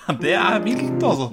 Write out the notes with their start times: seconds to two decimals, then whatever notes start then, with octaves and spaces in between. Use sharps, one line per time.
0.19 F3
0.38 G#3
0.56 D4
0.73 C3
0.91 F3